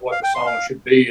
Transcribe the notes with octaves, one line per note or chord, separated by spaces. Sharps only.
F5
G5
C6
F5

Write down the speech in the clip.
what the song should be,